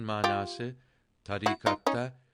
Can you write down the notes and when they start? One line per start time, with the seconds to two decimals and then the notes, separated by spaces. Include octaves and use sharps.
0.24 F4 G4
1.46 E4 F#4
1.66 D#4 F4
1.86 C#4 D#4